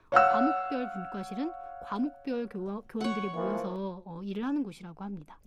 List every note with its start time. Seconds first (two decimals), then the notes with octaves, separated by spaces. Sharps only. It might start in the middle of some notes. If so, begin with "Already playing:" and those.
0.12 C#5 F5 F#5 E6
3.01 C#5 F#5
3.32 E3 F3 A#3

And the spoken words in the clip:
과목별 분과실은 과목별 교원, 교원 들이 모여서 어, 일을 하는 곳이라고 합니다.